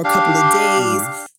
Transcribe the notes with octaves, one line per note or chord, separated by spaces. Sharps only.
D4 G4 F5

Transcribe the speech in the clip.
a couple of days.